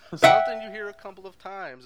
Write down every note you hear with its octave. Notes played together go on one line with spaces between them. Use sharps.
E5 F#5 G5